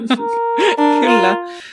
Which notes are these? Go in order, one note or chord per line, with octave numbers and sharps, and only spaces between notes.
A#4
D4 A#4
F4